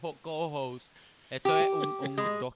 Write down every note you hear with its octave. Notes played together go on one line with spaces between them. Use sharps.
G4
G#3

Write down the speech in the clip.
ho- co-host. Esto es un, un dos